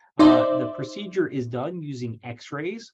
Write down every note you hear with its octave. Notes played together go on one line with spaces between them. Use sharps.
D#4 C5 D5 E5